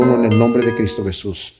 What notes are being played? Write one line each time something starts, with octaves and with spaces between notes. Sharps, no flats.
F#2 A#3
A#4
F#4